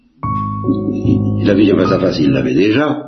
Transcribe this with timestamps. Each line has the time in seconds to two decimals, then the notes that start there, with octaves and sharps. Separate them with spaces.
0.23 G#1 C#6
0.64 G#2 F#3
1.04 G#1
1.45 G#2 F#3
1.85 C2 D#6
2.25 C3 E3 A3 C#4